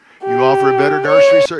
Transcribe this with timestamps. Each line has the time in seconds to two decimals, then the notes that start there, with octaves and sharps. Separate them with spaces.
0.24 G4
1.07 C#5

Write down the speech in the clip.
You offer a better nursery, sir.